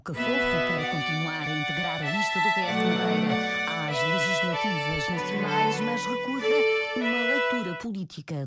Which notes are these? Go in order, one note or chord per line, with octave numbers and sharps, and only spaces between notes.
B2 B3 B4 E5
D5 F#5
D5 F#5
E5 A5
B2 F#3 A3 D5 F#5
D5 F#5
B4 E5
A4 D5
D3 F#3 B3 B4
A4
B4
A4 D5
B4 E5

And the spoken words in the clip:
Cafofo para continuar a integrar a lista do PS Madeira às legislativas nacionais, mas recusa uma leitura política